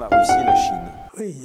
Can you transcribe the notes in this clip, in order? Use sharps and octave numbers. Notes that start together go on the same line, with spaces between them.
F5
F#5
G5